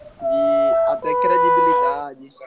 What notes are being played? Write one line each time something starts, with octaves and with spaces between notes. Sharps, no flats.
E5
B4